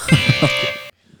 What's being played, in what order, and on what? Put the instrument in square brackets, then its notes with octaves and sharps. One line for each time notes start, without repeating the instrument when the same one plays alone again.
[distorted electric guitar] C5 D5